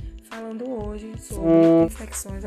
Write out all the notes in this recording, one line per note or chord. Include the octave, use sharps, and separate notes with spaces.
E3